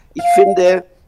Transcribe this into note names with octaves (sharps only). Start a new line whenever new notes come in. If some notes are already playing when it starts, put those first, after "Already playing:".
F5